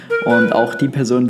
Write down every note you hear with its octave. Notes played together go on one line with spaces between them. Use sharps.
A#4
B4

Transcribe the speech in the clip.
Und auch die Personen,